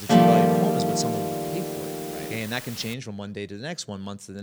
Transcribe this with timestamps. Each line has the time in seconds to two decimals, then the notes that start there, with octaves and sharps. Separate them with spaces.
0.09 D#3 F3 G3 A3 A#3